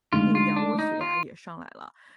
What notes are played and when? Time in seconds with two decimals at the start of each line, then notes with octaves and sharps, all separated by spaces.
0.13 D2 D3 G#3 D#4 F4
0.35 F4
0.56 D4
0.79 D#4
1.01 F4